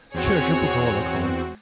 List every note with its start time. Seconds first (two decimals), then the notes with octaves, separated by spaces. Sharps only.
0.14 E2 C4 F#4 G#4 C#5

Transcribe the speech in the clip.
确实不合我的口味，